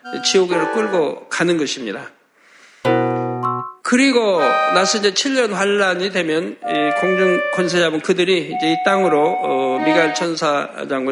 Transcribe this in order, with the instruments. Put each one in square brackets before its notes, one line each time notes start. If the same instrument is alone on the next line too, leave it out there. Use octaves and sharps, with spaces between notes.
[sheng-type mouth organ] B3 F6 G6
[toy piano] E4 C5 [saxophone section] G4 A4 [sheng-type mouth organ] B4 D5 G#5 [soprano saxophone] A5
[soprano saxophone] A#3
[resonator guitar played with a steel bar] B2 [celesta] E4 A#4 C5
[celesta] C6 C#6 E6
[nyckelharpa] D#5 G5
[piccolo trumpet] D5 [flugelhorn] F5
[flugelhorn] C#5
[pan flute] F#5
[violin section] D#4